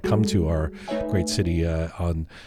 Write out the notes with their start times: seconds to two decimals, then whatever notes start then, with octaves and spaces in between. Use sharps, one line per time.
0.04 G3 G#3 F#4 G#4 A4
0.88 A3 D#4 B4 C#5 E5 G#5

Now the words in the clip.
come to our great city uh, on